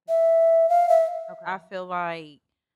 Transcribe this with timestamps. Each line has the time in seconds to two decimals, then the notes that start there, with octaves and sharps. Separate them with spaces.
0.09 E5
0.69 F5
0.89 E5